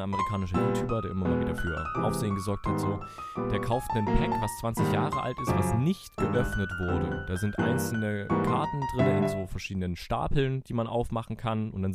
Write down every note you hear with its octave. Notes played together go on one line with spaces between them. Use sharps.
B5
C6
A#2 G3 B3 E6
D#6
B2 G#3 B3
F#6
F6
E6
D#6
C3 E3 G#3 D6
C#6
G#2 D#3 G3 B3 C6
C6
E6
D#6
A#2 G3 B3 D6
C#6
G#5
A5
A2 F#3 A#3 A#5
A5
A#5
G#2 D#3 G3 A#3 B5
C6
C#6
F#2 C#3 F3 D6
G2 D#3 G#3 E6
F#6
F#6
F6
F6
F2 D3 G3 B3 E6
F#6
G6
G2 E3 G3 A#3 F#6
F#6
G#2 E3 G3 A#3 C#6
C6
A#5
A#5
G2 D3 G3 E5
E5